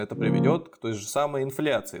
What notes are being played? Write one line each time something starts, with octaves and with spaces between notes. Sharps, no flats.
C#3 F3 A#3